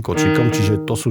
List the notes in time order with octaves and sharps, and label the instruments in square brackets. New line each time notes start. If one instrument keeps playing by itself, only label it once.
[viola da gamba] D#3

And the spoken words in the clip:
kočíkom, čiže to sú